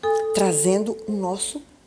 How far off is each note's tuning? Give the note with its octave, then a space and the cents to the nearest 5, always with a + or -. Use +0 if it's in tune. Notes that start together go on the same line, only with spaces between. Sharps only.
A4 +0 G#5 -20 D#6 +0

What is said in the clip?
trazendo o nosso